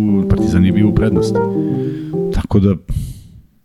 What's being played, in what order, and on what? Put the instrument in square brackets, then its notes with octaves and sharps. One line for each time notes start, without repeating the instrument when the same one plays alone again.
[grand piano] G3
G3
A2
A2
F3
A2
A2 G4
A2 A4
G3
A#4
G3
D#3
C3 G4
D#3
D#3
F3 G4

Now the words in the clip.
Partizan je bio u prednosti. Tako da,